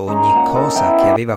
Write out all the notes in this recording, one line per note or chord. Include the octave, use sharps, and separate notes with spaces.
G#3 C#4 D#4
A#4
A#2 F#5
D#4 A4 A#4
B3 D#4 E4 G5
D4 G4